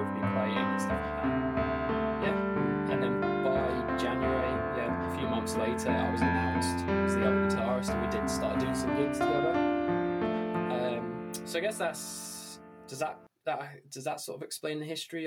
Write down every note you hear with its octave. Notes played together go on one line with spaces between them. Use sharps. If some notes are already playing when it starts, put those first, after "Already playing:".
Already playing: G2 C4
G2
C4
D2
C3
D2
A3
G3
D3
G3
F4
D2
C4
D2
D2
F2
A3
A3
F2
F2
F2
G3
G3
G3
D2
C3
C3
D4
F4
D4
F3
A3
F3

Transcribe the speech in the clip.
of me playing and stuff like that. And yeah and and then by january yeah a few months later i was announced as the other guitarist and we did start doing some gigs together. Um so i guess that's does that that does that sort of explain the history